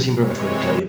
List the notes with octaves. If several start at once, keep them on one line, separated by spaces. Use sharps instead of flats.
C3 E3 G#3 C#5